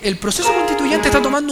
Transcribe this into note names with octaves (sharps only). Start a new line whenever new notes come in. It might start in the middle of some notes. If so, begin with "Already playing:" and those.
F4 G#4 A#4 E6
G#3 E4 G#4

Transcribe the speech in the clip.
el proceso constituyente está tomando